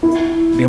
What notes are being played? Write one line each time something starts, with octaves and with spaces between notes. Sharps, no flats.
E4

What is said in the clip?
de